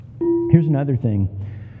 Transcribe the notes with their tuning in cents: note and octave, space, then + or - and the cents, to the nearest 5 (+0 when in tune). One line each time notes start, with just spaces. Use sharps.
F4 -45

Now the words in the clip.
Here's another thing.